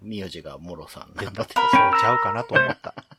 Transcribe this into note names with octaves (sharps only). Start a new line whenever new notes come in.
A#4 B5
C#4 G5
A#5 E6
A3 C5